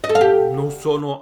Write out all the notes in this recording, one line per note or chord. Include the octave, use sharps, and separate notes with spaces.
D#5
A4
F5
G4